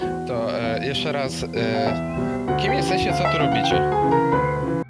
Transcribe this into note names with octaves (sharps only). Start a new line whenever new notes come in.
E2 F#4 F#5
B2 G3
E2 F5
B2 G3
E2
B2 G3
F5
E2 E5
B2 G3
D2 F#4 F#5
G4 G5
C#3 E3
F#4 F#5
D2 F5
E5
C#3 E3 F5
F#5
F5
G5
D2 F#4 F#5
G#4 G#5
C#3 E3
A#4 A#5
D2 B4 B5
C#3 E3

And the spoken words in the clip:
to e, jeszcze raz. E, kim jesteście, co tu robicie?